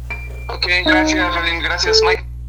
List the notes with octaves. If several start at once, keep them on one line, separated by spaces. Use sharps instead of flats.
D7
D#4
C6
A4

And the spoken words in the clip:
Ok, gracias, Gracias, Mike.